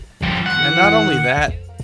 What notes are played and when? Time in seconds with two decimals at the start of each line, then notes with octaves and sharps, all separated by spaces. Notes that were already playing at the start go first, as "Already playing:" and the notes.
0.23 F3 G3
0.46 F#5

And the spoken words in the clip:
And not only mm. that,